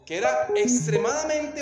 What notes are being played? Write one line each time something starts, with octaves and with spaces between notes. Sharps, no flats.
D#5
G#4
B3
D#3
A#4